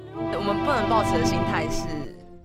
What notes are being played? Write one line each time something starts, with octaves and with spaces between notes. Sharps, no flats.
G1 A#2 E4 G4